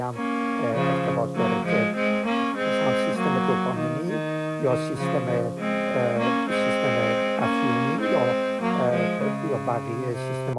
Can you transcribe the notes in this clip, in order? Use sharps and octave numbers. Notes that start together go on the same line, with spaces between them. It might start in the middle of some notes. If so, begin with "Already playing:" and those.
A#3 C#4
C#3 F3
F#3 A#3
F3 G#3
G#3 C4
A#3 C#4
G#3 C4
F#3 A#3
D#3
D#3
D#3
C#3 F3
G#3 C4
A#3 C#4
G#3 C4
A#3 C#4
G#3 C4
F#3 A#3
F3 G#3
C#3
C3